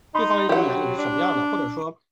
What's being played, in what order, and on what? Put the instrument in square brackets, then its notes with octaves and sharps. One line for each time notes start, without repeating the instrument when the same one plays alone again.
[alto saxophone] D#4 [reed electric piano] B5 C6
[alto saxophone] F#3 [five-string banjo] G4 F#5
[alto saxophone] D4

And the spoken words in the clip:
对方人眼里是什么样的，或者说。